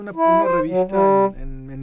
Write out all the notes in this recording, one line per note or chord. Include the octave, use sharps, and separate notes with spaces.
E4
C5
F#3
G3